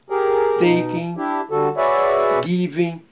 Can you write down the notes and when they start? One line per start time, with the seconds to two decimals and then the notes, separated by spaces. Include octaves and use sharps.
0.10 G4 G#4 A#4
0.63 B2 D#4
1.17 D4 E4 G4
1.51 D3 G3 F#4 A4
1.77 F#4 G#4 B4 C#5 D5 E5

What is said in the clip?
taking, giving,